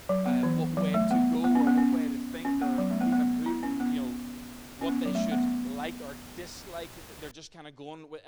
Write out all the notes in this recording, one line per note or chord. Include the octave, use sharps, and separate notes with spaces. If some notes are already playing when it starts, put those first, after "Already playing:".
F#3
B3
E3
F#3
A3
B3
B3
C#4
B3
C#4
C#4
B3
F#3
A3
B3
B3
E4
C#4
B3
C#4
B3
F#3
A3
B3